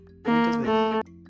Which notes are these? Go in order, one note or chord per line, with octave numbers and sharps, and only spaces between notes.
A#3
A3